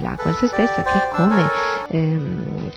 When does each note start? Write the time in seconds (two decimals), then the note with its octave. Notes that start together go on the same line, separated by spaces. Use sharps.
0.18 A4 B4
0.53 G4 D5
0.86 C5 D5 G5
1.14 D4 E6
1.31 A4 A#4 C#5 G#5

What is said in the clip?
l'acqua in se stessa, che come ehm,